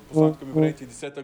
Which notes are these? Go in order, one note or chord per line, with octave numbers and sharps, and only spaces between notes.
D#3
D#3